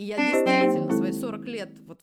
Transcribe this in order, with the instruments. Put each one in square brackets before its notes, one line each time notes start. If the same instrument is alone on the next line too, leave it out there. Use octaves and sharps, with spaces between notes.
[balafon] C4 [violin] D4
[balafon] E4 G4 C5 D#5
[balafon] F#3 [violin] C4
[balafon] A#3 D#4 G4 C5
D#3
G#3 C4 E4 A4